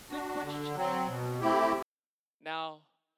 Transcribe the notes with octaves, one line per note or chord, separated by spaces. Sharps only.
D4 F#4
D3
F#3 C4
B2
A3 C4 E4 G4